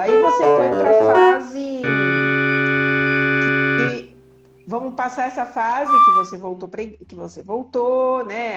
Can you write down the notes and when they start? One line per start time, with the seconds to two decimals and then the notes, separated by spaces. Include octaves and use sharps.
0.08 A4
0.23 B4
0.42 D3
0.57 B2
0.71 G2
0.86 A3
1.00 A2
1.15 F#4
1.84 C#3 F#4 G#4 D5
5.87 D6